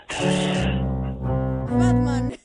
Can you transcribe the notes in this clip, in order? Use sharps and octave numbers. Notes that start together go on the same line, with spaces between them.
D3 F#3
C2
C2 C3
A#1 B3